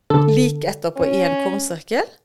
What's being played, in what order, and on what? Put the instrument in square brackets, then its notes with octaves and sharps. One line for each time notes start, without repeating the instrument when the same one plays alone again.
[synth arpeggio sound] D3 A4
[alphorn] C#4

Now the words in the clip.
like etterpå i en kornsirkel.